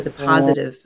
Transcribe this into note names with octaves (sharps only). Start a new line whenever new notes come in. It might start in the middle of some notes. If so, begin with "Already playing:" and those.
C#3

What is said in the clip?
the positive